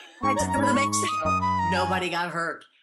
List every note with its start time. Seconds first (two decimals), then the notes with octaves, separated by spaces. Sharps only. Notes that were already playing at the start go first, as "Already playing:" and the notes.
0.23 G#2 C#6
0.36 A#5
0.40 F#2
0.49 A#5
0.57 G#2 B5
0.74 C#6
0.91 C#6
1.09 D#6
1.25 F#2 D#6
1.41 B5
1.59 A#5
1.76 G#5